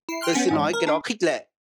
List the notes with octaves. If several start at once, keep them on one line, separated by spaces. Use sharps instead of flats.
E4 C7
G5 C6 F6 F#6
B3 C#4 G5 D#7
E2 G#2 C#4
A#4
D4